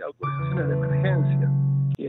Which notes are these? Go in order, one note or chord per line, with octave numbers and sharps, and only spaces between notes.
C#3 D6
E2
F#3
A3
C#3
F#3
A3